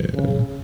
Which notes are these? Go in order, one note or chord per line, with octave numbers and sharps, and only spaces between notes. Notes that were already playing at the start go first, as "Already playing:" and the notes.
C#3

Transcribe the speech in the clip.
euh,